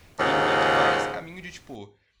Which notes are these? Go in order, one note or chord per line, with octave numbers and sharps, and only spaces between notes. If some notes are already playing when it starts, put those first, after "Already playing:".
D#2 G#2 C#3 F4 F#5